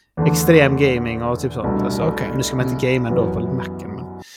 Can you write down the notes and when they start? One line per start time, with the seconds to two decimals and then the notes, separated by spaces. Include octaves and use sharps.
0.17 E2 D3 A3
1.63 C2 B2 A3 D4 A4
3.09 F#2 E3 B3 F#4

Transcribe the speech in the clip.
extrem gaming och typ sånt. Alltså, Okej. Nu ska man inte Mm. gamea ändå på Macen, men